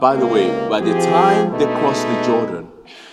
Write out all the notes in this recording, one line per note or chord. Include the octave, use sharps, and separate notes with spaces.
C#2 C3 A#3
F3 C4 G4 G#4
B2 G#3 A3 D#4 E4